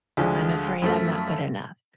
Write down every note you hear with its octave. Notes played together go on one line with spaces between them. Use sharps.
D2 D3 F3 G#3
F#2 F3 A3